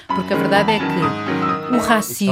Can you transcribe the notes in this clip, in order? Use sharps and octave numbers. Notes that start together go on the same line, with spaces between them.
F#2 B5
D#3 G#3 C#4
E2 B5
A5
D#3 F#3 C#4
G#2 D#6
D#3 F#3 C#4
E6
D#3 D#6
A3 D#4 E6
C#6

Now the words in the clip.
Porque a verdade é que o racismo.